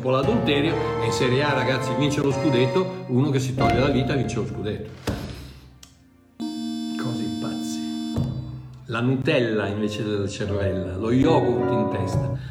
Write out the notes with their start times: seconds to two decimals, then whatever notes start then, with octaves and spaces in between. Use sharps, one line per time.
0.23 D2 A#2 C#4 D4
0.66 D#3 A4 C6
1.68 F2
2.30 C3 F#3 A#5 C7 D#7
3.57 G1 C#2 F#2 C#3 F5 C7
6.40 A#3 D#4
9.69 C5
10.44 F#2 D5
11.24 B2 A#3 B3 F#4 A#4
11.42 C#4 F#4
11.58 D#4 D5 B5 F6
11.90 G2 A#2 C4 C#5 D7